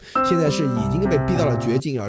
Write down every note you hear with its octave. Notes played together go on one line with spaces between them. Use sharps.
C4 E6
G3
C2
C3
A#2